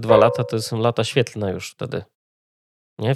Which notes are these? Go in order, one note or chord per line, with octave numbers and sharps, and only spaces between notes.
B4 C#5 A#5 C6